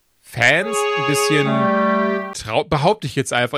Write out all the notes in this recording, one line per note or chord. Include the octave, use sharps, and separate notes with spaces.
G#4 C#5
G3 A3 G4